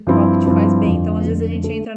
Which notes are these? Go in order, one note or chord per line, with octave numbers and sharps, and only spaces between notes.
G2 F3 C4 E4
G2 F3 C4 E4
F2 D3 F3
F2 D3 F3
D3 A3